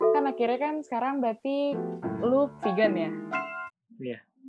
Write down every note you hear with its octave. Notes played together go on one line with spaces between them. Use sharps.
F#4 A4 E5
F3 A3 B3 F#4 G4
C#2 F#2 A2
D2
F5 G5 G#5 C#6
D#3 E3 G#3 A#3 E4 F4
E5 F#5 C6 F6 C7 E7